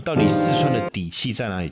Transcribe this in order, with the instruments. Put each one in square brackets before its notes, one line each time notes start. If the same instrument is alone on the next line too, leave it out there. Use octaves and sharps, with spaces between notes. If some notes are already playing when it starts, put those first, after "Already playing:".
[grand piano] G2 D#3 G#3 D#4 [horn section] F3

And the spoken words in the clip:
到底四川的底气在哪里？